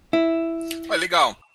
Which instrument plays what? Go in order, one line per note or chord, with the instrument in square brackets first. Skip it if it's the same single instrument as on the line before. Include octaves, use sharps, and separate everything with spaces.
[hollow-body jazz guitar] E4